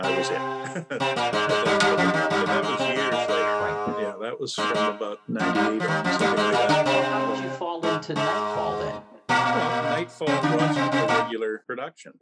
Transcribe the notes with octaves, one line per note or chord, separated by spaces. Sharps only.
C3 C4
C3 C4
A#2 A#3
G#2 G#3
G#2 G#3
G2 G3
G2 G3
F2 F3
D#2 D#3
G2 G3
G2 G3
G#2 G#3
C3 C4
G#2 G#3
A#2 A#3
G#2 G#3
G#2 G#3
G#2 G#3
F2 F3
G2 G3
F3
D#2 D#3
F2 F3
G2 G3
G#2 G#3
A#2 A#3
D3 D4
C3 C4
G#2 G#3
G#2 G#3
A#2 A#3
C3 C4
D3 D4
D3 D4
C3 C4
C3 C4
A#2 A#3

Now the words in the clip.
I was it. but that, but but that was years later. Right. Yeah, that was from about '98 on, something like that. So how did So- you fall into Nightfall then? Well, Nightfall was a regular production.